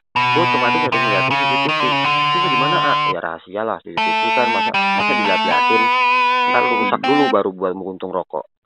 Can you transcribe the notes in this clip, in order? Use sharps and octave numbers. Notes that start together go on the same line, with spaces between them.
B2
C3
C#3
D#3
D3
C#3
D3
A3
G3
G#3
A3
B3
C4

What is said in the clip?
gue otomatis harus ngeliatin CCTV. CCTV di mana? Ah, ya rahasia lah CCTV kan masa masa dilihat-liatin. Ntar lu rusak dulu baru buat menguntung rokok.